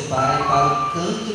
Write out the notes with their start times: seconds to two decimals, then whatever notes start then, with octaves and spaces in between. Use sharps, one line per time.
0.17 E6
0.29 G5
0.40 C#6
0.52 D6